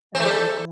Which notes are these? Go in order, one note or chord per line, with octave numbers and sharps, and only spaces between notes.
C4
A3
G3
A4